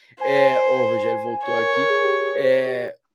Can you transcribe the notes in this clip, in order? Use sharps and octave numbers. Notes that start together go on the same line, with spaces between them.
C5 G#5
C#5 G#5
A#4
A#4
G#4
G4
G#4
C#5
G4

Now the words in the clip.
é, o Rogério voltou aqui. É,